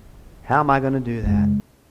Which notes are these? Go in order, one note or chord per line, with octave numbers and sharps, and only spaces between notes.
F#2 C#3 G#3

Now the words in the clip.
How am I going to do that?